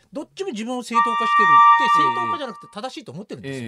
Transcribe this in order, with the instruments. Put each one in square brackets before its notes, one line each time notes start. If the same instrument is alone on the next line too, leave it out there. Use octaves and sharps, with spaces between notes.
[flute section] A#5 D6